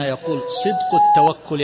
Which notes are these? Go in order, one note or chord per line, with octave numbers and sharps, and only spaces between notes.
B4
F#5
G#5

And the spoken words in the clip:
يقول صدق التوكل